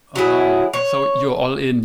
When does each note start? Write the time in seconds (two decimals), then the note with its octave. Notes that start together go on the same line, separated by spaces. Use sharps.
0.16 F#3 E4 G#4
0.73 C#5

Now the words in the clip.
Oh, wow. So you're all in.